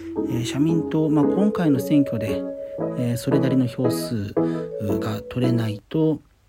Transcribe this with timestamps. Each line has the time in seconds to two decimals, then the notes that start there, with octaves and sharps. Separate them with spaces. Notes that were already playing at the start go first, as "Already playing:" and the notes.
Already playing: E4
0.11 E4
0.16 C#3 G#3 D#4 F#4 A4
0.68 F#2 C#3 G#3 D#4 G#4
1.03 A4
1.16 A4
1.21 F#2 C#3 G#3 D#4 B4
1.73 F#3 C#4 G#4 C#5
1.91 D#5
2.08 C#5
2.26 F#3 C#4 G#4 C#5
2.78 E3 A3 E4 B4 D#5
3.31 E3 A3 E4 B4 D#5
3.84 E3 B3 E4 G#4 D#5
4.37 E3 B3 E4 G#4 B4 D#5
4.54 A4
4.71 C#5
4.89 F#3 A3 E4 B4
5.42 F#3 A3 E4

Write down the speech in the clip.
えー、社民党、まあ、今回の選挙で、えー、それなりの票数が取れないと、